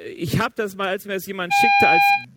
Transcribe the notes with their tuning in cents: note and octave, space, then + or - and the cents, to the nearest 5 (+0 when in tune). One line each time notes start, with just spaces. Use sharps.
G5 +45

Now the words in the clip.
ich habe das mal, als mir das jemand schickte, als